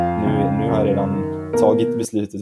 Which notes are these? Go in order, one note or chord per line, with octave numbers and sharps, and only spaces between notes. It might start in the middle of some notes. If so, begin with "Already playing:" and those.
Already playing: F2 F4 F5
C#3
F#2
D#3
B2 A#3 A#4